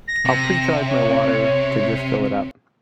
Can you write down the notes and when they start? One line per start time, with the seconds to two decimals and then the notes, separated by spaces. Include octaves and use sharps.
0.08 A#6
0.25 C3
0.88 C#5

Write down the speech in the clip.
I'll pre-charge my water to just fill it up